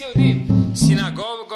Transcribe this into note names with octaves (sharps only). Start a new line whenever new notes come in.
C3 F#3 C4
A2 F#3 C4
D#3 A3 C4